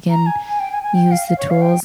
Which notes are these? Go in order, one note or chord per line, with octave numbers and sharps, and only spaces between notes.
A#5
G#5
G#5
G5
G#5
G#5
G5
F5
F5
C#5
F5
G5